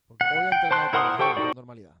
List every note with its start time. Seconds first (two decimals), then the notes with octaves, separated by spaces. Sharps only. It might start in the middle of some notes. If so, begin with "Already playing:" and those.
0.21 F#5
0.52 G5
0.71 C5 A5 C6 F#6
0.93 E4 A#4 F#5 C6 D#6
1.19 G4 A4 C5 G5 C#6
1.37 D#4 F#4 D5